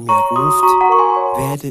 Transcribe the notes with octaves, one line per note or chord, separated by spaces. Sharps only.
C#5 A#5 C#6
F#4 C6 D#6
F#4 A#5 C#6
F#5 A#5
A#4 C#6
G#5 C6
C#5